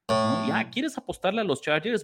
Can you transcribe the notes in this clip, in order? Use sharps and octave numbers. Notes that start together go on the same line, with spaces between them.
A2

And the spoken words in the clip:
¿no? Ya, ah, ¿quieres apostarle a los Chargers?